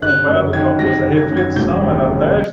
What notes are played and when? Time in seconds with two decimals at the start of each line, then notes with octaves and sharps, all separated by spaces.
0.02 G1 F#6
0.28 F#2
0.53 D#3 G#6
0.79 G3 A#6
1.05 G1
1.17 G#6
1.31 F#2
1.37 G#6
1.56 E1 G6
1.81 D#2
2.07 C#3